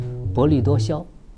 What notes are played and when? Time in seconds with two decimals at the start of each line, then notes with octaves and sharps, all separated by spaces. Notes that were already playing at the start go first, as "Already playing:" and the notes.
Already playing: B2
0.24 F#2
0.37 E2
0.50 F#2
0.63 G2
0.72 A2